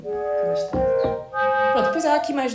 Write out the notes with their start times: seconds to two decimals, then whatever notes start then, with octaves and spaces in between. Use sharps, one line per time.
0.04 G#4 D5 F#5
0.73 A#4 C5 D#5 G5
1.33 C5 G#5 D#6 G6
1.92 E5 F5